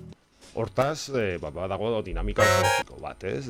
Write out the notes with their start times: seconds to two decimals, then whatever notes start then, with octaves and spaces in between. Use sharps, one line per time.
2.12 F1
2.39 G2 F#3 C5 C#5 E5 A#6
2.63 A#4 G5 G#5